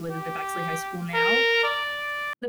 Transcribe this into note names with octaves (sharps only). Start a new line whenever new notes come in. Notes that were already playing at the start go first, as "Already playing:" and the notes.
G4
A#4
D5